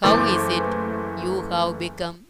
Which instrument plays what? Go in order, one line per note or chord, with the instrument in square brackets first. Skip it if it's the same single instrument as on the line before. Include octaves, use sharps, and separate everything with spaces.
[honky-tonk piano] F#1 E3 A3 C5 D6 A6